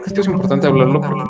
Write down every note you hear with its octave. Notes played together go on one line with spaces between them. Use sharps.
G3
F#3
D3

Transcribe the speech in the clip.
que esto es importante hablarlo porque